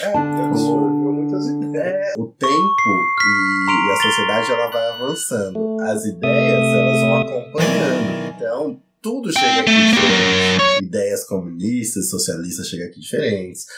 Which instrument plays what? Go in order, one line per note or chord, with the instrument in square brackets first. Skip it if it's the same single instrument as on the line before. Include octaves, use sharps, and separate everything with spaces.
[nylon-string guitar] D3 D4 A5
[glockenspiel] C#6
C7
F6 B6
A#5 C6 D7 F7
A6 F7 G7
[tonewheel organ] F#6
A3
C3 A3 E5 D#6
[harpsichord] B1 D#3 E3 A#4 D5 G#5
[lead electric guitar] C4 G5
A3
A#3 G4
F#3 A#4
C#5